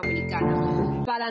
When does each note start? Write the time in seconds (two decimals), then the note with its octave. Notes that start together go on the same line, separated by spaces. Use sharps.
0.03 F1 C7
0.41 D#2 D3 F3
0.79 C#2